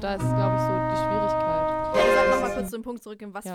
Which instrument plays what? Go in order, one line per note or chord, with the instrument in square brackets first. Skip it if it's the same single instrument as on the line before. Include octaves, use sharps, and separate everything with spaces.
[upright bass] B2 C4 [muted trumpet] D#4
[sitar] G3 F4 [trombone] C5